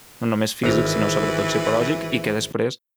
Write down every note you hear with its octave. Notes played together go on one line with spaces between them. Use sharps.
G#1 E3 A#5